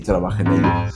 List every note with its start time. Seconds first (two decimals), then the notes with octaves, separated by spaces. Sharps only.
0.10 D3
0.28 G#2
0.46 F#2
0.64 F2